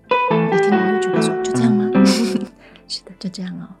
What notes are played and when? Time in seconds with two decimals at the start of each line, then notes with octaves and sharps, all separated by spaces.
0.11 B4
0.30 E3 A3 A4
0.52 G4
0.72 A2 F#4
1.13 E3 A3
1.54 B2
1.95 G3 C4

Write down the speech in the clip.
你听听会觉得说就这样吗？是的，就这样哦。